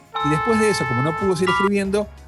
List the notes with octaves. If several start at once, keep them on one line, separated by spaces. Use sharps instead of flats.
A4 G#5 C6 E6
B5 D6 F6 B6 F7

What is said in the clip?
Y después de eso, como no pudo seguir escribiendo,